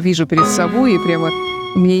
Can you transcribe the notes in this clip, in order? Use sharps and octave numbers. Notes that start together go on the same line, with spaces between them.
G#3 B3 D#6
F#4 C#6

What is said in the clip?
вижу перед собой, и прямо мне